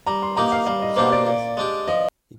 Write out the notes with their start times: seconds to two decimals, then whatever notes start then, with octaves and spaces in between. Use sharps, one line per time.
0.06 G3 A#5
0.22 C6
0.37 A#3 D#4 G4 A#5
0.52 F5
0.66 G3 F5
0.82 D#5
0.96 A#3 D4 G4 C5
1.12 D5
1.27 A#2
1.57 G#3 D4 G4
1.87 F3 D#5